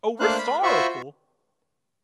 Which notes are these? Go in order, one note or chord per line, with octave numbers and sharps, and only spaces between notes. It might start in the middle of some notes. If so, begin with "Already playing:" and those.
A3 A#3 D4 C5 F5 F#6
B5
F4 F#4 C5 E5 B5 C#6